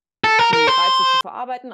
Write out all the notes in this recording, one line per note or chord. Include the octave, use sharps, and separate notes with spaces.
A4
A#4
A#4
C5